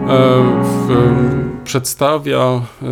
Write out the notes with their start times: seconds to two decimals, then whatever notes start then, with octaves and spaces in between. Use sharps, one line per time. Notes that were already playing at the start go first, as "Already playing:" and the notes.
Already playing: B1 B2 G#3 C#4 G#4
0.36 B1 B2 G#3 C#4 G#4
0.92 D#2 C#3 B3 F#4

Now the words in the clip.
w, przedstawia